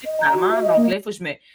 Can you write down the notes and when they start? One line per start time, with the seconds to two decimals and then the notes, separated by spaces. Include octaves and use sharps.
0.06 D#5
0.20 A#5
0.33 F#4
0.51 E5
0.63 D#5
0.77 A#3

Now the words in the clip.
finalement. Donc là, il faut que je me.